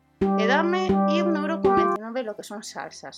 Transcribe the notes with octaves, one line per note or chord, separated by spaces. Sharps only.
G3 G4
G3 G4
G4
F4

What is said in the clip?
edame y 1,29€ lo que son salsas.